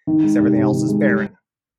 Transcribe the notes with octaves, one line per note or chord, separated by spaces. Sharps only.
D#3
G#3
C3
C3
D#3
G#3
G3